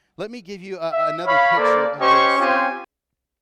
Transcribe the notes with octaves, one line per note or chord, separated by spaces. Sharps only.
E5
C#5 F5 B5
A#3 A4 C5 D5
C#4 G4 C5 D#5 C#6
C4 C#4 F4 G4 C5 G#5